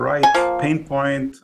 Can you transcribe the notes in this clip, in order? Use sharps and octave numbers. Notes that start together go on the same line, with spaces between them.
G#5
F3 A#3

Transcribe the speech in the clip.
right pain point.